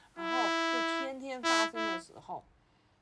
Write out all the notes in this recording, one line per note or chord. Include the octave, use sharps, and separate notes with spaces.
E4
E4
E4